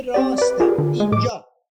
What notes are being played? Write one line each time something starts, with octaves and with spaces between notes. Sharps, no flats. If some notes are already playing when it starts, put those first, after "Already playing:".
C4 G4 D5
B4 D5
F4 G4 G#4 A#4
D3
G#3
A2 D6